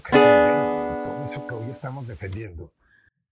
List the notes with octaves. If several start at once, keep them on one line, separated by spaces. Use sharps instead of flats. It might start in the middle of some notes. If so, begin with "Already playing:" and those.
B3 D4 G#4